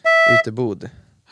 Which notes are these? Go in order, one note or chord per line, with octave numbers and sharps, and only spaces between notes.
E5